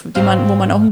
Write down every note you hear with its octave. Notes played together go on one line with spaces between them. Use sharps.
G#2 F#3 C4 C5 F5 F6